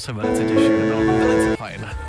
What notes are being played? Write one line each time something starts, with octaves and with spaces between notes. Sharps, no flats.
A2 B3
E4
C#4
E4
F#4
B4